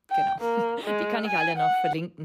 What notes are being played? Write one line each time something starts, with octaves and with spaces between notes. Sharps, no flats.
G5
A#3
G#3
G#5
F#5